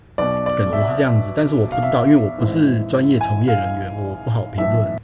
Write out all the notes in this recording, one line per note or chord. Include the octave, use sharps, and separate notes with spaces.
B1 B2 D5
D5
E5
F5
E5
G#1 G#2 E3
G#5
F5
B1 A2 E3 E5